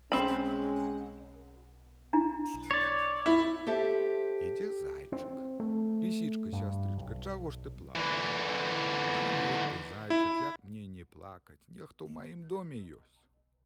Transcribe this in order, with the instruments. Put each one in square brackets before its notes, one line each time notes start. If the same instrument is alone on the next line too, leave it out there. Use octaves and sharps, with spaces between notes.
[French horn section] G#3 C#4 [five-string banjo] C4 B5
[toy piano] D4 E4
[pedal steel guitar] C#5 D5
[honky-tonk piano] E4
[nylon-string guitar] G4 A4 C5 E5
[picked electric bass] C4
A3
G2
B1
[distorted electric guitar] D3 E3
[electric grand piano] E4